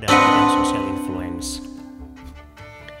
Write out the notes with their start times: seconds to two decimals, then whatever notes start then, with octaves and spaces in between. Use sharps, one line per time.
0.08 C4 D4 B4 D#5 F#5